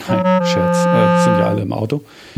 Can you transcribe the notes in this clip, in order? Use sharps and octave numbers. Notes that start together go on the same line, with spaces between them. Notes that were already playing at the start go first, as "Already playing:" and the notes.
F#3
F#3
F3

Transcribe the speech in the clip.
Nein, Scherz, äh, sind ja alle im Auto.